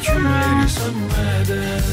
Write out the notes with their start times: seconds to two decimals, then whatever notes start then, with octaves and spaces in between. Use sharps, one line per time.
0.06 D#5
0.15 F#4
0.24 C#4